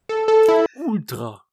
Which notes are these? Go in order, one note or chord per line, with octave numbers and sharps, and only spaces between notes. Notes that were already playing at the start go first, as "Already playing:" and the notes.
A4
A4
E4